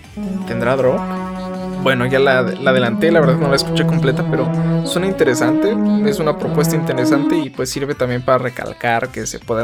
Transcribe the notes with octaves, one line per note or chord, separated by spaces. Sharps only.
G#3
F#3
F#3
G#3
E3
F#3
E3
D#3
E3
D#3
E3
C#4
D#4
G#3
G#3
F#3
D#3
E3
D#4
C#4
D#4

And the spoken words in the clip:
¿Tendrá drop? Bueno, ya la, adelanté, la verdad no la escuché completa, pero suena interesante, es una propuesta interesante y pues sirve también para recalcar que se puede